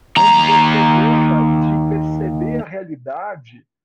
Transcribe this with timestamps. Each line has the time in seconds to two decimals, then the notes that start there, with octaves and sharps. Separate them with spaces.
0.17 D#2 A#5